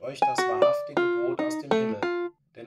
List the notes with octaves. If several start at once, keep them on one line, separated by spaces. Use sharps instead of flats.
G#5
F#4
D5
F4
D#4
A3
F4